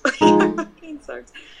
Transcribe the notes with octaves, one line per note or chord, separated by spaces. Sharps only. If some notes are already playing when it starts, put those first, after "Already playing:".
F3 G#3 D#4